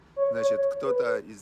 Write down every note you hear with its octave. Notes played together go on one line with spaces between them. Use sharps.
C#5
C#5
B4